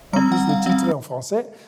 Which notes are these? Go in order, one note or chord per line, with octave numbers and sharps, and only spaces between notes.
G3 C4 A#5
F#5
F5
G3 C4 F5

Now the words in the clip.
En plus, le titre est en français.